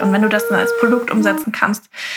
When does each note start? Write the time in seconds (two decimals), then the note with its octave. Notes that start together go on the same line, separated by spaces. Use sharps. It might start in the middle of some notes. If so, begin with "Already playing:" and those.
Already playing: A4
0.33 A#4
1.17 D#4